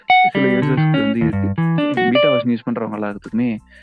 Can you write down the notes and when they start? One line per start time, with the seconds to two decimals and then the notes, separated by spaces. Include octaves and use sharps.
0.10 F#5
0.35 G3
0.62 D3
0.77 D#3
0.94 C#4
1.21 D#2
1.33 G2
1.58 E3
1.78 D4
1.97 F#4
2.15 D5